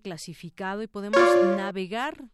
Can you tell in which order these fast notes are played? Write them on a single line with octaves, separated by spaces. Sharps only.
C#5 F4 D5